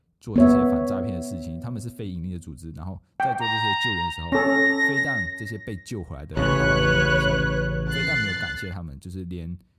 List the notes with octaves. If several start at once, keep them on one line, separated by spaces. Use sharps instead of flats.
B3 C#5 E5
G5
A#5
C#4 A4 A#6
A1 C#3 B4 C#5 F#6
F#6 A6 C7